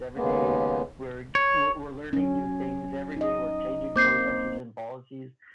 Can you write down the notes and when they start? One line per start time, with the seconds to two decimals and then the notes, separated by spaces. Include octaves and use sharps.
0.15 D#2 C#3 G#3 A#3 B3
1.35 C#5
2.13 F#3 C#4
3.16 D#4 D#5
3.96 A#3 C4 C5 D6 G6 C7